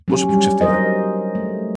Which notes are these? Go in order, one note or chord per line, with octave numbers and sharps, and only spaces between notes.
F#3 C#4 G4
G3
F#3 A#4 C5 D#5
A3